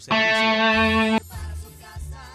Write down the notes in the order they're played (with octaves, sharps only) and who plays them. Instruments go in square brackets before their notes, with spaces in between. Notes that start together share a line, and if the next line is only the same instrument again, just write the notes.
[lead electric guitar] A3